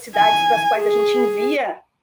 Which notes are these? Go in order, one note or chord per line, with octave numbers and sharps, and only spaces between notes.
G#5
G#4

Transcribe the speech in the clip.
cidades para as quais a gente envia